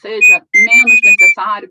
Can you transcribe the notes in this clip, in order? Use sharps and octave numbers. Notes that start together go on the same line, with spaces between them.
D#7
C7
D7
D#7
D#7
D7